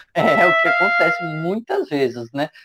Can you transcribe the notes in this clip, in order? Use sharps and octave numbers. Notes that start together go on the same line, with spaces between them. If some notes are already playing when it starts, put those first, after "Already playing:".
E5
F5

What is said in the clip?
É, o que acontece muitas vezes, né?